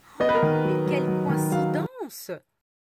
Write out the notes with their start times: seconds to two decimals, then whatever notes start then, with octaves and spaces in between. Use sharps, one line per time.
0.20 B3 D#5
0.29 B4
0.35 A#4
0.42 D#3
0.64 F#3
0.86 F#3
1.08 F#3
1.30 D#3
1.51 F#3 F5